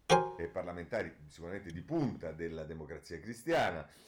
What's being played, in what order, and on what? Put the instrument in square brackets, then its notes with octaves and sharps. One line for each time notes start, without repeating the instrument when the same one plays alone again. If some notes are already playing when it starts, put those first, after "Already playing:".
[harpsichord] F#4 G4 A#4 C5 G#5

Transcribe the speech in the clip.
eh, parlamentari sicuramente di punta della democrazia cristiana,